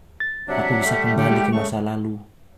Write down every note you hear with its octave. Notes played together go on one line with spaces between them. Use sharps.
A6
C3 F#3 D4 E5 F#5
G3 A3
D3 G4 F#5
G#3
C#3 A3 C#6